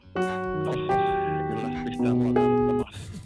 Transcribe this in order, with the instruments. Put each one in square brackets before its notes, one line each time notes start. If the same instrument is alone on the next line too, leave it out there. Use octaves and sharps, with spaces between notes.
[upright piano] F#3 [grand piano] F#4
[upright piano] D#3
[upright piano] F#3 [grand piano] G4
[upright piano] D#3
B3
B2
[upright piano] B2 [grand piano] G#4